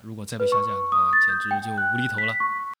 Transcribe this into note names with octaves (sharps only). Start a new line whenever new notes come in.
B4
C#6
D#6
A6
G6
G5
F#6
B6
C#6